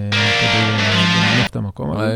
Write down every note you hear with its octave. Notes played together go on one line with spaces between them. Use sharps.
A#3 D4
F#2
F3
E2 G2